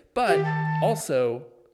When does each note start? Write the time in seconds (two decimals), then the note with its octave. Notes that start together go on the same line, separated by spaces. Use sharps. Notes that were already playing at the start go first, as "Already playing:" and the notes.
0.27 D#3 G4
0.45 A5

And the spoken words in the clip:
But also,